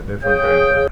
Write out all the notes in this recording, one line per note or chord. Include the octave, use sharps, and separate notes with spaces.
G#4 C#5 F5 G5 D#6